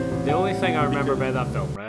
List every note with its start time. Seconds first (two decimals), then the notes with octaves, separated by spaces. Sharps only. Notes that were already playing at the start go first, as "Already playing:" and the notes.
Already playing: A1 C3 C5
0.11 A1
0.29 A1 F#5
0.46 G3
0.62 B2 F#5
0.80 C2 F#5
0.98 G3
1.15 C2
1.32 D2
1.50 D2